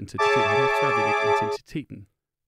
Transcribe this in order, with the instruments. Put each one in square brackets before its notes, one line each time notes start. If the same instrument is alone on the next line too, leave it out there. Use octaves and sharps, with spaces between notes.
[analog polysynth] G#4 C#5 E5 A5 D6